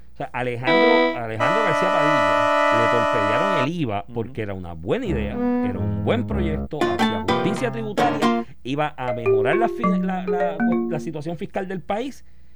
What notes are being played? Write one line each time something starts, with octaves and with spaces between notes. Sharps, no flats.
B3 E4
D4 D#5 E5 B5
C#2
B3
G#2
C#2
D#2 F4
A3 G5 A5
C2 A#2 F3 G4 B4
C3
C#2 G#2 D3 D#3 C#4
A#3 F4 F5 C6
D#5
G4
F4
F#3
G#4
D5
A#3
F4